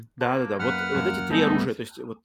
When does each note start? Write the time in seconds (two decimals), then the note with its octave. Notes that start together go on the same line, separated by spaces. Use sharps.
0.21 A#3 C5 A5 F#6
0.59 F#2 A#3 B4 F#5 F6
0.95 F#2 A#3
1.30 G#1 G3 A3 B3 D#4 A4 G#5